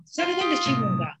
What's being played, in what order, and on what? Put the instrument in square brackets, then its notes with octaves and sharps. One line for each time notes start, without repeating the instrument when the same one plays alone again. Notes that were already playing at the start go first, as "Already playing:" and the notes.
[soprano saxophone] F4
[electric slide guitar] G4 [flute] D#6
[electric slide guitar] A2 C3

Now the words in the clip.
¿Sabes dónde es Chibunga?